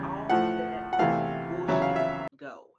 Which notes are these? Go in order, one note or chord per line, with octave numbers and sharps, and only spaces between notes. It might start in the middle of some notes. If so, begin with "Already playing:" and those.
Already playing: E2 C#3 G3
A2 F3 A3 F#5
F#5
E2 C3 E3 A3 F5
E2 C#3 F#3 E5
F5
E5